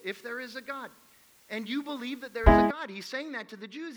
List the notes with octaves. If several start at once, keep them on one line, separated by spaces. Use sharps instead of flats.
G#3 B3 E4